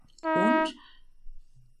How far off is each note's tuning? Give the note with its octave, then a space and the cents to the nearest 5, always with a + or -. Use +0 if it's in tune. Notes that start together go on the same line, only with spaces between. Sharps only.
D#4 +35